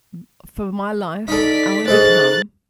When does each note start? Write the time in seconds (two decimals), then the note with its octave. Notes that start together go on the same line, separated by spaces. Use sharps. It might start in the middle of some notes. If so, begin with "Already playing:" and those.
1.28 D#4 A4 D5 B6
1.88 D#4 G#4 A4 C5 F#6 A6